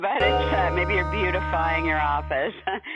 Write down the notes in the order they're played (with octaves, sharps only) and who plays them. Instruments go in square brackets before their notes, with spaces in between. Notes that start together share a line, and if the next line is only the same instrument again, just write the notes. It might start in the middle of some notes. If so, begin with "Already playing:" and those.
[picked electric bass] D2 [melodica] D#4 [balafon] G#4 B4 F#5 [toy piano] C5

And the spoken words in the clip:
but it's uh, maybe you're beautifying your office.